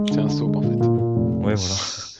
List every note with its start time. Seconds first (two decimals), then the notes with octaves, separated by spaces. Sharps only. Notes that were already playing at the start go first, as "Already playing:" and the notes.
Already playing: G#3
0.11 D3
0.28 D3
0.46 G#3
0.63 A#2
0.80 A#2
0.97 A#2
1.16 F1